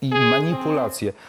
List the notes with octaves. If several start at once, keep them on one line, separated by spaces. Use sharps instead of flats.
G#4
C4